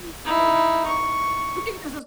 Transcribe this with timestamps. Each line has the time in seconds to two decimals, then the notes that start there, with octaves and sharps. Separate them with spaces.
0.24 D#4 E4
0.86 C#6